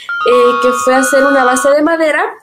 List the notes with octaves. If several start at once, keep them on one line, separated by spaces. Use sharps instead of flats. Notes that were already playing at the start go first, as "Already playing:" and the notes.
F6
D#6
C#6
D#6
F#6
F#6
F6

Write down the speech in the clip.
eh, que fue hacer una base de madera